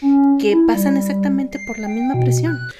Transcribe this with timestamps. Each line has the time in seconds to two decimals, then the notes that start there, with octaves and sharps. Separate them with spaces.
0.02 C#4
0.52 E4
0.74 G3
1.11 G3
1.52 C7
1.86 G5
2.14 B2
2.47 F#6